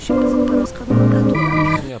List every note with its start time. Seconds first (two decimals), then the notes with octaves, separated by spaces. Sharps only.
0.09 B3 D4 F4 C5
0.90 A#2 G3 G#3 C4 D4
1.34 D#3 E4 B5 D6
1.53 G2 D#4